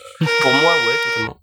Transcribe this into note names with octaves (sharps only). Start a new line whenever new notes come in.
A#4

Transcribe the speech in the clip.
euh, pour moi, ouais, totalement.